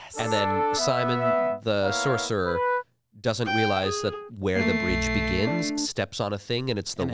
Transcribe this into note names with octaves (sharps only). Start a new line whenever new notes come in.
D4 A4
B3 E5
A#3 B3 E4 A#4 C#5 F5
B4
G5
G#4
A3 A#3 C7
B1
D4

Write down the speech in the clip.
and then simon the sorcerer doesn't realize that where the bridge begins steps on a thing and it's the And